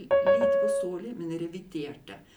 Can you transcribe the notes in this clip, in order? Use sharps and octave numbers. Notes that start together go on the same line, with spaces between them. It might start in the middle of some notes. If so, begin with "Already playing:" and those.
C#5
C#5
C#5